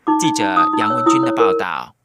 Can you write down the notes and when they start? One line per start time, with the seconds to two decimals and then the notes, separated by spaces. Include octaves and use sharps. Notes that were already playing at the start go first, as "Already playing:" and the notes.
0.07 D#4 D6
0.24 D#4
0.40 D#4
0.57 D#4 D#6
0.73 D#4
0.81 E6
0.90 C#5
0.98 E6
1.06 E4 D#6
1.23 C#5
1.39 A#4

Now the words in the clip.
记者杨文军的报道。